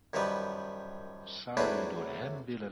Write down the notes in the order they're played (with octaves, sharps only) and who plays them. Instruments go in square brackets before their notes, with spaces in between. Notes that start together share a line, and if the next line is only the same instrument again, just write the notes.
[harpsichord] F#2 D#3 F3 G3 B4
E2 A2 F#3 C4 D4 B4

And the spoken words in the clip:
Zou je door hem willen